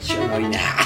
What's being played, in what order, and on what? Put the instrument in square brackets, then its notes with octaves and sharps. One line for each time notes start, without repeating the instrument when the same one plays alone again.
[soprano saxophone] E4
F#4
G#4
A3